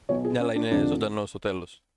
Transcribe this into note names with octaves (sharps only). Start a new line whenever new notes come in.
B1 B2 C#5
G#4
C#4
D4
F1 F2 D3 F3 D4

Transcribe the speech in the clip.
Ναι, αλλά είναι ζωντανός στο τέλος.